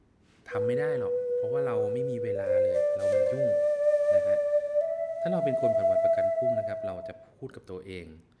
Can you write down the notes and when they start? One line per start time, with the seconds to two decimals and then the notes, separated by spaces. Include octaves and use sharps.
0.52 B4
2.35 D5
2.47 C5
2.74 D5
2.99 D5
3.13 C5
3.26 D5
4.81 E5